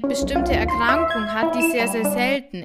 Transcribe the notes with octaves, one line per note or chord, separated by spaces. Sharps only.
C#4
B1
F4
D#2
C6
E5
G#6
E4
E7
G3
D4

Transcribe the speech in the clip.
bestimmte Erkrankung hat, die sehr, sehr selten